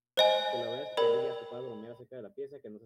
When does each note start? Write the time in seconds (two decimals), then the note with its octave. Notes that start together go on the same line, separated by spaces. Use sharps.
0.17 C5 D#5 G#5
0.97 A#4 D5 G5 B5